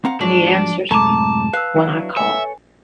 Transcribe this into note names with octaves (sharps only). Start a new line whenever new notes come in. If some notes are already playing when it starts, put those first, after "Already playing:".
C4 F5 F#5 A#5
G#2 F3 F#3 D4
F#2 A2 C3 G#3 A3 A5 A#5 D6
B4 F5 E6 F#6
F#3 D4 E4
A4 C#5 E5 G#5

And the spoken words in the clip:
and he answers me when I call.